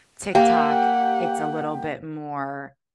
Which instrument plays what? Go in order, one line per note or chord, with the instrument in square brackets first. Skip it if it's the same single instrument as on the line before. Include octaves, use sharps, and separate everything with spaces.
[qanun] A#3 [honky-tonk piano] G4 [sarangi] F#5